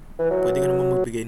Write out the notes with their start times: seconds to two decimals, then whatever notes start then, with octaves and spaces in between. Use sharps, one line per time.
0.19 E3
0.30 F#3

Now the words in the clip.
pwede ka naman magbigay